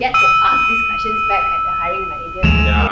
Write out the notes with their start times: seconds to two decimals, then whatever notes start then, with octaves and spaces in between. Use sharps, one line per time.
0.14 E6 D#7
2.43 D2 E3 G#3 E7 F7